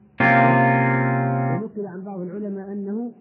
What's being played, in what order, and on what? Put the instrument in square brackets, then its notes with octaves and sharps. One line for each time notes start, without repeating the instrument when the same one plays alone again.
[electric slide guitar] C3 A#3 C4 C#4 F4